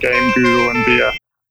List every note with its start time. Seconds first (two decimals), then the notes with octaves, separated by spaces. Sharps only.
0.13 C5 D7
0.29 E7
0.44 C5 C7
0.59 D7
0.74 A4 E7
0.90 G7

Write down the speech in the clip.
game Google and be a